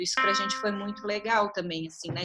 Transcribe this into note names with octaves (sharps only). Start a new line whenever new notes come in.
C4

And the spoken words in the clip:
Isso para a gente foi muito legal também, assim, né?